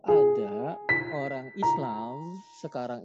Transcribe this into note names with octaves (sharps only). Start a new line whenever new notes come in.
G#4
B6
A#5